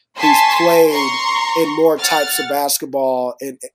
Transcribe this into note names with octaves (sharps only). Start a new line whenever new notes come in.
G#5 A5 C6 C#6 B6
A#5 C6 C#6
F#5 F6 A6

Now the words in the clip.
who's played in more types of basketball in,